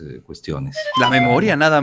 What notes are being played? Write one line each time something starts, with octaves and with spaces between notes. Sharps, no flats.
D#5
D5
C6
B5
F5